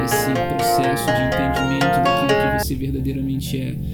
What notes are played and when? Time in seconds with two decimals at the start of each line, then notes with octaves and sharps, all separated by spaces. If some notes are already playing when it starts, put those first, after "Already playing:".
Already playing: A#2
0.11 G#3
0.35 F3
0.59 A#2
0.83 A#2
1.08 G#3
1.32 F3
1.56 A#4
1.81 F3
2.05 C#4
2.29 G#3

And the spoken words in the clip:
Esse processo de entendimento daquilo que você verdadeiramente é